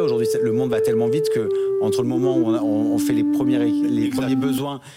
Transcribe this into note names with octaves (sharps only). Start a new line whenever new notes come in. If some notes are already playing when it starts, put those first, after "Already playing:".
Already playing: A4
A4
G4
D4
E4
F#4
E4
E4
D4
C4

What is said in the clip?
Aujourd'hui, le monde va tellement vite que entre le moment où on, fait les premiers, les premiers besoins